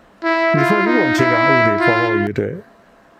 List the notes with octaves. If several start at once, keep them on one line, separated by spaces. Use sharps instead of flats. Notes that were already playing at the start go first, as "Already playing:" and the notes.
E4
F4
D#4
E4
F4